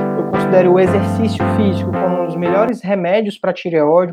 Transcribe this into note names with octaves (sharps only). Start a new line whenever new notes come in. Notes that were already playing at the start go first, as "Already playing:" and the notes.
Already playing: D3 G3 B3 E4
D3 G3 B3 E4
G2 F3 A3 C4 F4
G2 F3 A3 C4 F4
F3 C4 F4 A4
F3 C4 F4 A4